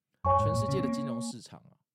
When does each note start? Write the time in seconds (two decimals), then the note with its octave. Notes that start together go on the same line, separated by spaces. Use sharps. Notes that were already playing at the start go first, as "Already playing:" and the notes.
0.25 F#2 C#5 G#5 C#6
0.39 G#2
0.54 A#2
0.68 C#3
0.79 C4
0.83 A#3